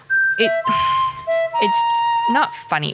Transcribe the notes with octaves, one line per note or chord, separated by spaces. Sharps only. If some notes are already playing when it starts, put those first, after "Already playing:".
G6
E5
C6
E5
A#5